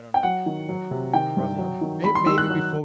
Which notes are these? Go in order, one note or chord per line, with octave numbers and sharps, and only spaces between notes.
G5
F#3 F#5
D#3
F#3
C3
D#3 G5
G2
F#3
D#3
G3 B5
C6
D#3 E6
F#6
F#3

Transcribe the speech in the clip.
don't know. I could right. be wrong. Probably. Uh, maybe before